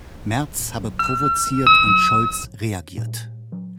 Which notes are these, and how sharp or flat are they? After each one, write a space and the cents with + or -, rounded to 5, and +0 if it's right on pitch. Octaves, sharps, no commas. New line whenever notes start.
E6 +45
E6 -45